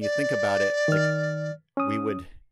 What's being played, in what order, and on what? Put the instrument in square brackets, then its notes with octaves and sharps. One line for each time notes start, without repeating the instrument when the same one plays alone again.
[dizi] D5
[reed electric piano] D#3 F6
C#4 D#6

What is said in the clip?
you think about it. Like we would